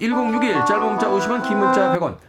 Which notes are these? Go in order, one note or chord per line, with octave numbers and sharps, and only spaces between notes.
D4
D4
F#4
B3
E4
B4
C4
C5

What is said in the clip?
1061, 짧은 문자 50원, 긴 문자 100원,